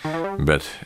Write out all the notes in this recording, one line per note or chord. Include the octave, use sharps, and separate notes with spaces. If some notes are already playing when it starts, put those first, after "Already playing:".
D#3
E3
G3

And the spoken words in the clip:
Bet